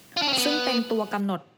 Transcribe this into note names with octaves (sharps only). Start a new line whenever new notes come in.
F4
D4
C#4
C4
B3